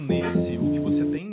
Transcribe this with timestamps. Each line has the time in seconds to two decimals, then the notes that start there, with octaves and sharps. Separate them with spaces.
0.09 F2
0.35 F2
0.61 D3
0.86 D3